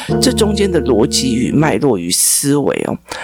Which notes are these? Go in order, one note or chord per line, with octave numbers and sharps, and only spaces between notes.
D#2 A3 F4 A#4 F#6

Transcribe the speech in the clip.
这中间的逻辑与脉络与思维哦。